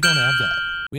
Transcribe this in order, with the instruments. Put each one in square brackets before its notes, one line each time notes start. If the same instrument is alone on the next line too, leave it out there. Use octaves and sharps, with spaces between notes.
[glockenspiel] F6 G6 D7 E7 F#7 G7